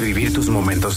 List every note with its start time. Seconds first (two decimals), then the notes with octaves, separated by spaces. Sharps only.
0.22 D4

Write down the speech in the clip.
vivir tus momentos